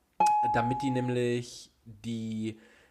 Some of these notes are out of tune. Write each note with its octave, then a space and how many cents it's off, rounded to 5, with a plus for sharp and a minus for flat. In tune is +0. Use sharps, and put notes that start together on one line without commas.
G#5 +25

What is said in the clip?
damit die nämlich die,